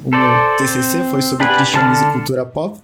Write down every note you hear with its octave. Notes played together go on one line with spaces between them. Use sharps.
A4 C5 D5
C4
D4 G4 B4 F#5 G#5
D3 A5 F6